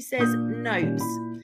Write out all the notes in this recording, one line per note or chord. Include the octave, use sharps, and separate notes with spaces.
A#2 A#3 D4 D#6 G6
A#2 D#3 G3 A#3 C#4
A#2 E4 B5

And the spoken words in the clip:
says notes.